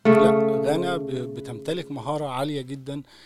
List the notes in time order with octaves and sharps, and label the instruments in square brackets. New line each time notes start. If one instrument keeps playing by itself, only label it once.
[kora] C#3 A3